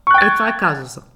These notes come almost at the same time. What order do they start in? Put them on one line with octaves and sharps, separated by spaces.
C#6 F#6 G5 A6 G#6